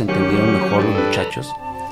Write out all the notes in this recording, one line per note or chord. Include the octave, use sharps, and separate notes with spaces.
D#3 F#3 C#4 G4
G2
A4 B4
A#5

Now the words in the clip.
entendieron mejor los muchachos